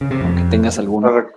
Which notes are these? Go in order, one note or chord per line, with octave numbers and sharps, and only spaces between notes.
C#3
C3
F2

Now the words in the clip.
o que tengas algún